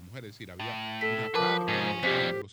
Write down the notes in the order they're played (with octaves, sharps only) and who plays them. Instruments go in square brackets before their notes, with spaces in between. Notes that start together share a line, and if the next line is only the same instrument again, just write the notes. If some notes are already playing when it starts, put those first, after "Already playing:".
[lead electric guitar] A2
[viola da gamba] A4 [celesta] B6
[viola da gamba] F3 [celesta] A#4 A5 D6 [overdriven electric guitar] B4
[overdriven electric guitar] G#2 [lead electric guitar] C#4
[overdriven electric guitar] F2 G3 [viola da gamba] G4 [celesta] C5 B6